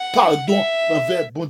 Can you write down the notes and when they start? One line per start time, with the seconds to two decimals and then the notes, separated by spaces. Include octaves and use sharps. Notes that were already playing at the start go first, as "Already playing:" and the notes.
Already playing: F#5
0.49 E5